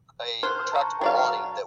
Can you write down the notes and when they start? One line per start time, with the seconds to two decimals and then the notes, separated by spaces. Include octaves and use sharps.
0.43 C5 F6 F#6
0.72 A5 A#5 C#6
1.01 F#3 D5 F5